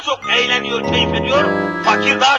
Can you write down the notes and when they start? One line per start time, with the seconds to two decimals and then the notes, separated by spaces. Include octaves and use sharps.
0.22 C#2 D#6 C7
0.84 E2 C#5 A#5 B6
1.34 G2 F3 E4 D#5 D6 G#6
1.84 G#2 D#6 A6